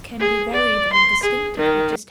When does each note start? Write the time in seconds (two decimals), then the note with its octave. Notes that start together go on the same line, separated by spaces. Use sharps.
0.19 G#4
0.52 D5
0.92 C6
1.24 G#4
1.57 D#3